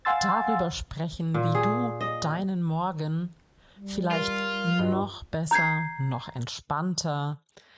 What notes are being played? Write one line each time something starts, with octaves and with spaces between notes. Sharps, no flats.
F5 F#5 G#5 C6 E6 A6
A#2
G#4
D#5
G3
F4 A#4
G2 F4 D#5
A#5 G6 G#6 C7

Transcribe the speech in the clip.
darüber sprechen, wie du deinen Morgen vielleicht noch besser, noch entspannter,